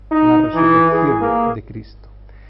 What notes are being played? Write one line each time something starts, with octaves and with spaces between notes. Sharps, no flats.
D#4
E3
G#4
A#3